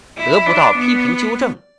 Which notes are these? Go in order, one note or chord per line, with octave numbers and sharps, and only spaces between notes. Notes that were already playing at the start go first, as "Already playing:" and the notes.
E4
D4
B3